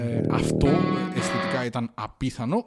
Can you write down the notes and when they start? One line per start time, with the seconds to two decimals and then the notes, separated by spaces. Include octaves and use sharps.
0.10 D#1
0.67 F#3
1.18 F#3 E4 C#5